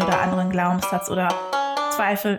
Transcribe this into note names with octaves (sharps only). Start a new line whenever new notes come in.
E3
F#3
G3
F#3
C#4
D4